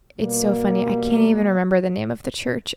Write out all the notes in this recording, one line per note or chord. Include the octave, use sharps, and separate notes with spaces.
B2 G3 A#3